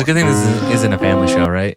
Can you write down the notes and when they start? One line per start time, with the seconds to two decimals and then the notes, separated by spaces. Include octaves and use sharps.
0.22 G#2
0.61 C#3 C4
1.00 E3 C4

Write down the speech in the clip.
It's a one. good thing this isn't, isn't a family show, right?